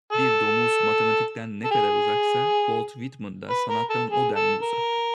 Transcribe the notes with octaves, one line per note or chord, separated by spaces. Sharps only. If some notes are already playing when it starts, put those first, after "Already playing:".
A4
A4
G#4
B4
A#4
A4
G#4
A4
A#4